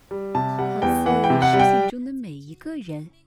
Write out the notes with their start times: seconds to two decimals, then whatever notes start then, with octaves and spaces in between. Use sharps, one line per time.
0.11 G3
0.35 C3 A5
0.58 G3 F#5
0.82 E2 G5
1.06 E3 F#5
1.24 G5
1.30 C3
1.42 F#5
1.53 G3
1.59 G5